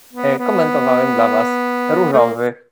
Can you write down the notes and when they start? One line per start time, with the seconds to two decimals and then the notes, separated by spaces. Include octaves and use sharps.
0.13 B3
0.39 B3
2.13 A3
2.18 A#3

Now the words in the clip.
e, komentowałem dla Was różowy